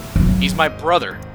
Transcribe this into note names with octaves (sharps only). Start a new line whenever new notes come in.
F#3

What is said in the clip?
He's my brother.